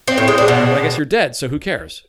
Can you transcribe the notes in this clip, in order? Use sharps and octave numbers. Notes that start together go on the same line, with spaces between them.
C4
A2
G#3
D4
B2